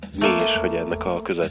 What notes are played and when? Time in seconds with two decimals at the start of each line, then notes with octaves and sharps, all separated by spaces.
0.21 A3 A#3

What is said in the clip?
mi is, hogy ennek a közel